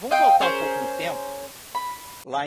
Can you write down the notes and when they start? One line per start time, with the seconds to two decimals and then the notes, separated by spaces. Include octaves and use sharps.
0.11 C4 D#5 F5 G5
0.41 C#4 G#4 A#4 C5
1.75 B5